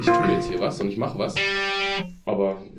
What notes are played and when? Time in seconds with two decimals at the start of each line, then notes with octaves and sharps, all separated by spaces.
0.07 F4
1.37 G3